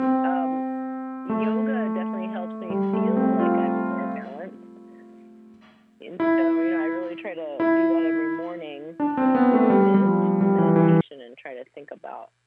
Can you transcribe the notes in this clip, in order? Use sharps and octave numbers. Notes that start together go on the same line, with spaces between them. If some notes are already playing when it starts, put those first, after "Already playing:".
Already playing: C4
A3
G3
A3
C4
F4
E4
E4
D4
C4
B3
A3
G3
G3
F3
G3
E3
E3